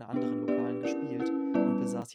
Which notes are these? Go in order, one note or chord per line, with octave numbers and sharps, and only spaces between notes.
B3 D4 G4 B4
B3 D4 G4 B4 D5
C#4 E4 A#4 D5
C#4 E4 B4
G3 B3 E4 B4 D5